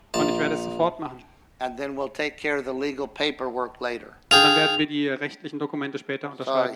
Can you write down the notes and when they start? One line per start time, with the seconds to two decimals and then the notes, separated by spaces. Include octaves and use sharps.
0.14 A#1 A5
4.31 F4 G#4 G5 F7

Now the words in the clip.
Und ich werde es sofort machen. and then we'll take care of the legal paperwork later. Und dann werden wir die rechtlichen Dokumente später So unterschreiben.